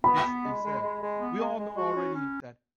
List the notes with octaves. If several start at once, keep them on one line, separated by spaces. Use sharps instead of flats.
B3 B5
B3
G#3
G#3
G#3
G#3
B3
G#3
G#3
F#4
C#4
C#4